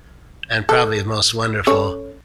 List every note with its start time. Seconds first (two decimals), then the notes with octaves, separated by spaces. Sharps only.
0.69 A4
1.67 C#4 A4 C#5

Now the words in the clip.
and probably the most wonderful,